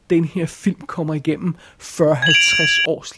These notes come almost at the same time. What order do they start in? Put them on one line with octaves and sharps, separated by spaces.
G#6 F#7 F7 D7